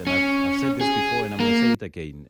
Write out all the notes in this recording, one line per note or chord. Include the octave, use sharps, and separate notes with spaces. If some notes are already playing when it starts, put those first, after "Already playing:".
C#4
G#4
A#3